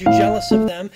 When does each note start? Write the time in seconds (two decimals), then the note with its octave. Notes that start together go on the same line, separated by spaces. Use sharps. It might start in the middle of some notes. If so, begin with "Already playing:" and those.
0.06 A2 F5
0.51 A3